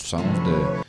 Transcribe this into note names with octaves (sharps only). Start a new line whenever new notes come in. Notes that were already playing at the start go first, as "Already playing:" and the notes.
D2 C3 F3 A3 B4 C#5